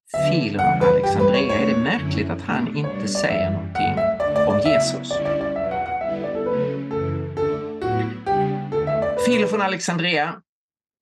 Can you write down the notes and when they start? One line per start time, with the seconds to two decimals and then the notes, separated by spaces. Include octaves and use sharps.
0.13 D3 F#3 B3 D4 E5
0.59 C#3 E3 G3 F#5
0.81 B4
1.03 G2 E3 G3 G4
1.19 B4
1.34 C#5
1.49 E2 B2 A3 D4 C#5
1.94 F#2 D3 F#3 C#4 E4
2.39 B2 A3 D4
2.84 B2 G3 D4 C#5
3.15 D5
3.30 F#2 E3 G3 E5
3.74 G2 D3 F#3 A3 F#5
3.97 E5
4.20 D3 A3 D4 D5
4.36 D5
4.50 D5
4.65 C#3 F#3 B3 E4 E5
5.10 D3 G3 C#4 E4 D5
5.25 D5
5.41 D5
5.56 E2 B2 F#3 E5
5.71 F#5
5.86 F#5
6.00 D3 G3 B3 E4 E5
6.24 D5
6.35 A4
6.45 C#3 F#3 A3 C#4 B4
6.91 F#2 C#3 E3 A4
7.37 D3 A3 D4 A4
7.81 A2 F#3 B3 E4 F#4
8.26 C#3 G3 B3 D4 G4
8.72 E2 D3 A3 A4
8.87 E5
9.02 D5
9.17 B2 A3 D4 B4